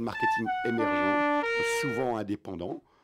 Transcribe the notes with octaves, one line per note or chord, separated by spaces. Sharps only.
A5
F#5
D4
A#4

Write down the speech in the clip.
marketing émergents, euh, souvent indépendants,